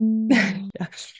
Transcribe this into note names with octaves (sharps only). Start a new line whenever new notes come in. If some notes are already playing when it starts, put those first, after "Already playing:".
Already playing: A3
G3